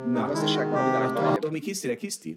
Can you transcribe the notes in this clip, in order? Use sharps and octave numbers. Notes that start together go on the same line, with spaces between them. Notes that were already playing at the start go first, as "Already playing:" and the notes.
Already playing: C3
D#4
D#3 G#3 E4
F#4
C3 G4
D#3 G3 A#3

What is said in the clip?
Na. A gazdaságban, a világban. Attól, attól még hisztinek hiszti.